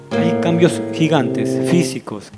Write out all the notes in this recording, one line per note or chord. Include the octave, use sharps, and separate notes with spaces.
A2 A#3
C3